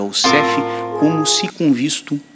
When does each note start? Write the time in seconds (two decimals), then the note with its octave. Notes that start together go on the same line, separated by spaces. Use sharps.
0.24 A2 C4 F4 A#4
0.91 G#4